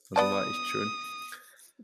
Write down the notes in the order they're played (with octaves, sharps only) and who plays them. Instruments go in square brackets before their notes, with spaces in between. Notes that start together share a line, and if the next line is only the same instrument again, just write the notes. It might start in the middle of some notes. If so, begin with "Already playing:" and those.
[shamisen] B3 D5 A5 [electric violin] D#6